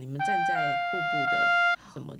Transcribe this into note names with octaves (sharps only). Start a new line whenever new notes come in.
G5
F5
F5